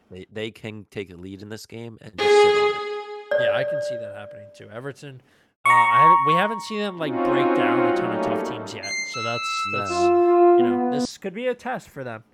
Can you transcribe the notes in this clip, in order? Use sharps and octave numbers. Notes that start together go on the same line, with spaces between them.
G#4
D5
A#5 C#6
C4 C#4 D#4 F4 F#4
F#3 G3 A3 A#3 C#4 D#4
C7
E6
F4
F4
B3